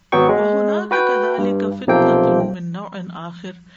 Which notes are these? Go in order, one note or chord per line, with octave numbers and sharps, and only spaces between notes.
G#1 F#3 B3 G5 C#6
G#3
F#4 B4 G5
G2
B1 C3 F3 A#3 C4 G5